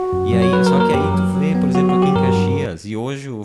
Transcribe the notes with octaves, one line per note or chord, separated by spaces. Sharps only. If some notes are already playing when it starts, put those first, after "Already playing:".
Already playing: F#4
F#2
F#3
C#5
F#3 B4
A#4
A#3
A#4
F#2 G4
F#3
F#3
B3
F#3 F#4
F#4
F#3
G4
G2 A#4
G2